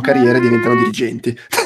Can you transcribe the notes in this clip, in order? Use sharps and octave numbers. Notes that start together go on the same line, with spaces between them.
C4
B3
E4
F4
F4
F#4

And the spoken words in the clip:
carriera e diventano dirigenti,